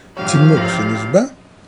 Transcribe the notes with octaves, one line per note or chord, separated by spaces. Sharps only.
A#1 G2 F3 G4 C#5 F5
A1 A#6 F#7